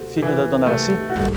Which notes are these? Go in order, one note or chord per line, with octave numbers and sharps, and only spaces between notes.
E3
A3
F#4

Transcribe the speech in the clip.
Filho da dona Araci?